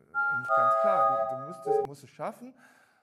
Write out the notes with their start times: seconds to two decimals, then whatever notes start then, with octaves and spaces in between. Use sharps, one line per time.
0.15 G#5 F6
0.49 C#5 E5 G5 D#6
1.66 G#4 A4 C#5 G5